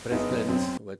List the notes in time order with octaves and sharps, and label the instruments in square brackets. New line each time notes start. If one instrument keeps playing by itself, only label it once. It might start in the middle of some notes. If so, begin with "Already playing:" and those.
[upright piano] F#1 B3 D#4
F#2
F#2 C4